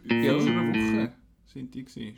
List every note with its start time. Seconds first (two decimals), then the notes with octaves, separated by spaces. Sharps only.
0.11 A#2
0.29 D3
0.47 A#2
0.74 A2